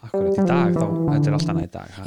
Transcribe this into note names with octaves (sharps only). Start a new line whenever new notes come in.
G3
G3
F3
E3
D3
E3